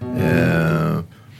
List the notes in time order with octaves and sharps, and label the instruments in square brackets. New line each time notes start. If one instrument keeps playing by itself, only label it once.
[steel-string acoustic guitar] B2
B2
F4
F5
F4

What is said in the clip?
Eh,